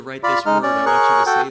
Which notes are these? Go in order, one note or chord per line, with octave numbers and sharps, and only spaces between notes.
F4 D5 B5
G#3 D#4 F6
C#4 D5
G#4 A#4 C#5 C#6 F#6
F#4 A4 G5